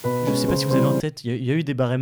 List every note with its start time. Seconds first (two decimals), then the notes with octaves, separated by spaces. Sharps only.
0.04 B2 B4 B5
0.27 G#3 C#4
0.48 C#3 C5 C6
0.70 E3 G3 C4 C5 C6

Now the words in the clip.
je ne sais pas si vous avez en tête, il y, a- eu des barèmes